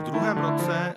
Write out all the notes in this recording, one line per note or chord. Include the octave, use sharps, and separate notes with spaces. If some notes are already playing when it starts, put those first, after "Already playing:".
Already playing: D#3
A3 E4
D3
E4
F3